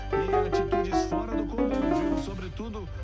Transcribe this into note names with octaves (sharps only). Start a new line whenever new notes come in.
G4 A4
G4
F#4 G#4
F4 G4
F4 G4
E4 F#4
D#4 F4
D4 E4
B3 C#4
C4 D4
D4 E4
D#4 F4
D4 E4
C#4 D#4